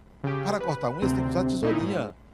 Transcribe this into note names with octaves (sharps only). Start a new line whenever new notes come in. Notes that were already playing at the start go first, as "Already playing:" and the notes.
C#3 G4
B4
D2 C3 C4
A#2 D#4 E4
G#2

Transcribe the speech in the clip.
Para cortar a unha, você tem que usar tesourinha.